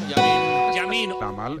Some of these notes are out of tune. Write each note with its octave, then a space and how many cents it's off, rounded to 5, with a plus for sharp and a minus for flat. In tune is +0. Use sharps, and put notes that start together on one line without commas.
F#4 +0 B4 +0 F#5 +10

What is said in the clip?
Yamin. Yamin. La mal.